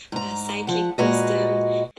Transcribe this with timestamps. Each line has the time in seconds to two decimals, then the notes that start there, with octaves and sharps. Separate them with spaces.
0.12 G#2 A#5
0.67 F3 F#5
0.98 A#2 G#3 F#4 A#4 B4 D#5